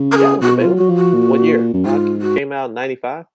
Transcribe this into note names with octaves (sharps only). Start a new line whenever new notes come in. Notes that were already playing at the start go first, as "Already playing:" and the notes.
Already playing: C#3
A#4
G#4
B2 F#4
F4
F#3
F#3 F#4
F3
F#4
A#2
F#2
G#2 F4
F#4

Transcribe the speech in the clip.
Yeah, I went to Baylor. What year? "Oh, I came out in '95.